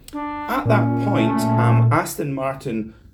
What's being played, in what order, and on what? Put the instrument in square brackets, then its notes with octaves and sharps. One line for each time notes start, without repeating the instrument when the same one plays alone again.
[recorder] D4
[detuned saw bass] A#2 [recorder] C#4
[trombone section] A3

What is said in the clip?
at that point, um, Aston Martin